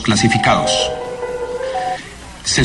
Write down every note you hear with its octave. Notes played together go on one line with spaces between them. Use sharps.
G5
F#5
D#5
C5
B4
B4
B4
B4
C5
F#5